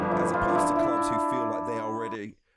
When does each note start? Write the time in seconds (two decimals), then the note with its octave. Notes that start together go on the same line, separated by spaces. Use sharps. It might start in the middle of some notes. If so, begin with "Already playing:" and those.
Already playing: G1 F2 E3 D4
0.11 E4
0.34 F4
0.49 D4
0.55 E4
0.76 E4
0.97 D4